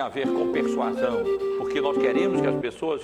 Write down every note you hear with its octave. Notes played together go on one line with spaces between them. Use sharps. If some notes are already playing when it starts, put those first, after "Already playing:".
C4 F4
A#3 G4
G4
C5
A#4
G4
G4
C4
C4
D3 D4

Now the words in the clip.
a ver com persuasão, porque nós queremos que as pessoas